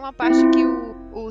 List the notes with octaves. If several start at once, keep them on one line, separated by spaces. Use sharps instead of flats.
E4
C4
F4